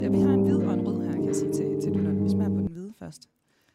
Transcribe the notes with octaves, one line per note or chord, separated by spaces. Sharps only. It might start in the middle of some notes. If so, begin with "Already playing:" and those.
Already playing: G#2 G3 C4 D#4
G#2 G3 C4 D#4
F3 A#3 D4
F3 A#3 D4
D3 G#3 D#4 G4
D3 G#3 D#4 G4
G2 D#3 G#3
G2 D#3 G#3